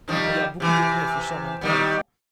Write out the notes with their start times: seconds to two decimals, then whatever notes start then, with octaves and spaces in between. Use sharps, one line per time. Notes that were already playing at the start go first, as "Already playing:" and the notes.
0.08 D#3 F3 G3
0.60 C3 E3
1.61 D#3 G3 B3